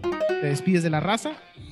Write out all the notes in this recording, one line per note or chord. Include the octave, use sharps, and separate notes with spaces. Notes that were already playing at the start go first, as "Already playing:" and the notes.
F4
D#4
D#5
F#4